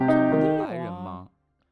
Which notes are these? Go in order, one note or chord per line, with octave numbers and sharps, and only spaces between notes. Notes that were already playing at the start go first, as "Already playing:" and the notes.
Already playing: C3 G4
D#4
D#3